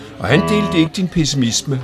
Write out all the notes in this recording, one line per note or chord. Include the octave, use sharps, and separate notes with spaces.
E2 E3